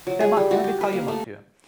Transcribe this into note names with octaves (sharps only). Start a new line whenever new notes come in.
F#3
G#4
G3
F#4
G4
B4
A#3
A3